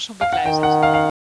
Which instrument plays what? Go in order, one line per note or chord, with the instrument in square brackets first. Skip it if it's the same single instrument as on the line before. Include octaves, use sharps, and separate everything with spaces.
[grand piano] F5
F#5
[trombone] D#3 [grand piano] G5
[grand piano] F#5
F5
F5